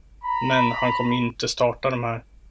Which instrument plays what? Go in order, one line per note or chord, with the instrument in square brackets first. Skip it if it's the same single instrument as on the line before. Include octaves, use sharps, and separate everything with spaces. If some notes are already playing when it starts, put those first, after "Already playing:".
[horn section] A#5 B5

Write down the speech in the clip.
Men han kommer inte starta de här